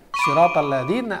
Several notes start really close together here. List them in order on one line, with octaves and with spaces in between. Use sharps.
C#6 D#7 B5 D7 D6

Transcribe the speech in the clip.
siratal ladzina